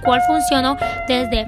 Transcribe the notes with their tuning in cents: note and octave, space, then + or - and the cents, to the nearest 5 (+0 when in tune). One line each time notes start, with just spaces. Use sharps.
F5 +40
F5 -40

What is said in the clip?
cual funcionó desde